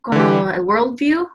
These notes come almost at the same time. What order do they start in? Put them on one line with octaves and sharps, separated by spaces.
D3 E3 G4